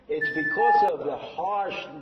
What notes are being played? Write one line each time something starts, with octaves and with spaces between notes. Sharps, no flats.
A6
G#5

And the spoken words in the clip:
It's because of the harsh,